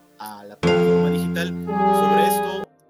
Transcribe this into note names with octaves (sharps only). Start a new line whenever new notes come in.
F2 F5
G3 G#4